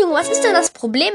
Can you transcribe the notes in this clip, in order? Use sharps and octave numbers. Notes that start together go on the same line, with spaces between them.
C#4 E4 A4 C#5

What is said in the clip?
Junge? Was ist denn das Problem?